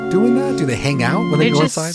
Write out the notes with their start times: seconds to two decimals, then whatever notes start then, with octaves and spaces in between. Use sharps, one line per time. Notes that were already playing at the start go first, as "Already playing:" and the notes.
Already playing: C#3 A3 C#4 F#4 F5
0.87 F3 A#3 C#4 F4 C6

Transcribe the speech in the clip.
doing that? Do they hang out when they, They go just inside?